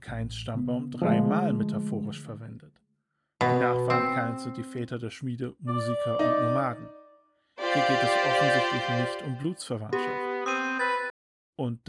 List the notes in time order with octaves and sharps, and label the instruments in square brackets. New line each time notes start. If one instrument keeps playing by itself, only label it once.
[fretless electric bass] A1
C#3 B3
[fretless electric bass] D3 A3 [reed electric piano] F3 G#3
[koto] B2
C4
[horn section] D5
[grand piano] D#4
[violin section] F4 G4 C5 D5 C6 G6
[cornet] B3 [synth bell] G4
[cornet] C4 [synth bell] D#6 D#7
[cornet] B4 [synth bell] A6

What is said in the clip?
Kains Stammbaum dreimal metaphorisch verwendet. Die Nachfahren Kains sind die Väter der Schmiede, Musiker und Nomaden. Hier geht es offensichtlich nicht um Blutsverwandtschaft. Und